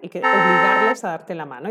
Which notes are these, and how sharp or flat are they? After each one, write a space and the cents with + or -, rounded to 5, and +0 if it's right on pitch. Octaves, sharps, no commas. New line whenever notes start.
C4 -15 A4 +0 A#5 +0